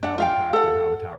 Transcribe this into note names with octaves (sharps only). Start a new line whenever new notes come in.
D4 F#5
F4 F5 G5
A4 F#5